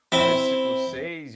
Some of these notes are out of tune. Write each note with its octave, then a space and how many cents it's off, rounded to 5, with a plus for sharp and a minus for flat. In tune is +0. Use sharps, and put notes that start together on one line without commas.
C4 +0 E4 +0